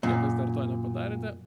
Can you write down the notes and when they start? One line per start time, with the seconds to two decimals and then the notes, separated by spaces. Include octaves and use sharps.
0.03 F#2 A#2